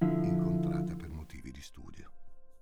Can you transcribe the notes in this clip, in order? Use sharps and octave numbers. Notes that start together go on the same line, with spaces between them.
D3 F3 E4